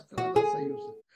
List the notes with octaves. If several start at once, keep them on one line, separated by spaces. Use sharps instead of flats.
F#4
G#4